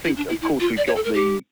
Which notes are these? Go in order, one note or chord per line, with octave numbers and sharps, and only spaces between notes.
E4
D4
E4
E4
F4
D5
C#5
A4
A#4
G4